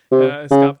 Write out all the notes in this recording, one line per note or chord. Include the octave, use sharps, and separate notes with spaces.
C3
C#3